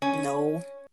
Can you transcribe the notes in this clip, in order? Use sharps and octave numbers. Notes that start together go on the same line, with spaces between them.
C#4